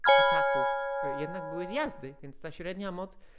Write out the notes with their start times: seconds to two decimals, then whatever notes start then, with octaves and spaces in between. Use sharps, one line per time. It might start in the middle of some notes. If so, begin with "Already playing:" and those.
0.04 C#5 G#5 B5 F6 G#6